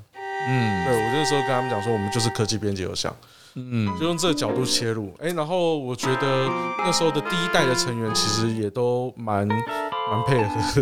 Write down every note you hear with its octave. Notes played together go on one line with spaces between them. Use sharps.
G4 A#5
G#3 B5
D4
F#3 A#3 C4
C4 C#4 E4 F4 A4 A#5 D#6 G6
B2 F3 A#5 D6 D7
G#3 C4 G#4 D#5 A#5 E6
E4 F4 A4
F3 B5
C2 F2 G3 G#4 A4
A#4
D4 A4 A#4 E5
A4 C5 F5 B5 D6
B3 D4 G#5 A5